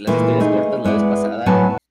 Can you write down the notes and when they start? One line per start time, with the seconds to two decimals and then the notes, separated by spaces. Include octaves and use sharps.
0.07 A#2 E3 A3 E4
0.40 A3 D#4 G#4
0.84 G#3 B3 E4 D5
1.46 A2 F#3 B3 F#5 G#5 A5